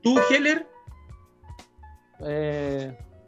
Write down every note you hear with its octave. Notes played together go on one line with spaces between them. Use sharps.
B4 D5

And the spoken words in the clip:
¿Tú, Heller? Eh,